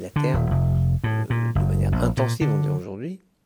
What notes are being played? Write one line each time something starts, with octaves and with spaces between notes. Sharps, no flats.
D3
D#1
F1
A2
A#2
F#1
A#1
A#2
D3